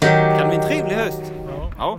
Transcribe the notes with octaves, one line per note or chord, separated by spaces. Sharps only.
D#3 F#3 G4